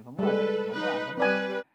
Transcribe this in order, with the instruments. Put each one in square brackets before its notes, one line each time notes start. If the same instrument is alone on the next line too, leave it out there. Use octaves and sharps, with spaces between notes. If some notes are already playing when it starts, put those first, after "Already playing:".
[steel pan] G3 G#3 [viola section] A4 B4
[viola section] D#4 B4
[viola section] G3 B4 [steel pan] C4 D5 G#5